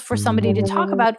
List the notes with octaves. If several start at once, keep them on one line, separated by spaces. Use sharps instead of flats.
G#2
G3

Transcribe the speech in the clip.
for somebody to talk about